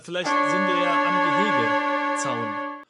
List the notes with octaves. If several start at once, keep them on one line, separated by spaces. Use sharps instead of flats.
D4 C#5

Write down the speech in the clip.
vielleicht sind wir ja am Gehegezaun.